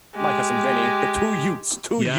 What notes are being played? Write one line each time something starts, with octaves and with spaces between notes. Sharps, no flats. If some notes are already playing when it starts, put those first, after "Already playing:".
G#3 G4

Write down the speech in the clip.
my cousin Vinny, the two youths, two Yes.